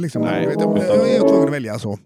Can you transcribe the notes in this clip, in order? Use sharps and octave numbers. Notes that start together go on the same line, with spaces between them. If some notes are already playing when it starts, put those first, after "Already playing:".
E3 G3 D#4
D#3 E3 G#3
D2 C#3 G#3 C5
D#2 C#4 E4 A4 C#5